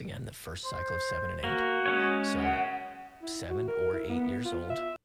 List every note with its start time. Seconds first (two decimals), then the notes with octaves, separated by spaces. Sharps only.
0.65 C5
1.44 A#3 F#4
1.86 G#3 C#4 C#5
2.35 F#2 C#3 B3
3.22 E4
3.50 F#4
3.68 A#4
3.93 E4
4.09 B3
4.45 F4
4.70 E5